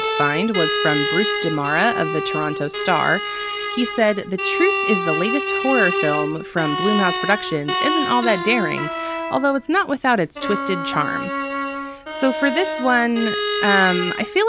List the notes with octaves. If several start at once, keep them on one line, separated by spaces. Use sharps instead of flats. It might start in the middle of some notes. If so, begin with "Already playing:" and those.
Already playing: A4
G#4
G4
G#4
G4
F#4
F#4
F4
E4
D4
C#4
D#4
G#4